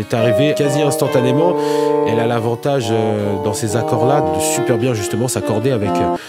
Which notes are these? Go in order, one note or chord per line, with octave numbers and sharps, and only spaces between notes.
G3 D#5
D#3 D5
D3 C5
A#4
A#2
D3
D#3 G#4
F4
F4
F4
D4
F3 C4